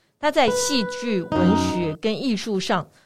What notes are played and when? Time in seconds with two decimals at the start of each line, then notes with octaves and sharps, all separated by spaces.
0.48 B4
1.32 F#2 D#4